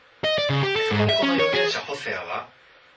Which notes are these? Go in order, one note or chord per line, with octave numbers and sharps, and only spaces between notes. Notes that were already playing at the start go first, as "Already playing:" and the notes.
D#5
D5
C#3
G4
A4
G#2
E5
C#4
C#5
G#4